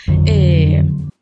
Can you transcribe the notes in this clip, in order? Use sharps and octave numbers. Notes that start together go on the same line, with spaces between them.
F2 D3 F#3